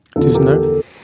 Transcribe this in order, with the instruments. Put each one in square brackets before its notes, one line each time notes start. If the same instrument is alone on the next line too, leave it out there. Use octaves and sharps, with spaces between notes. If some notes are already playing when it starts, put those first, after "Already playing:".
[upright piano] E2 D3 F3 A4
G4 A#4
A4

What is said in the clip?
Tusen takk.